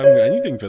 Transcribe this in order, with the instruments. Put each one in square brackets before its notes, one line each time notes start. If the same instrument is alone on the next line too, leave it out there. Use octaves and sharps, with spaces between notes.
[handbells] C#5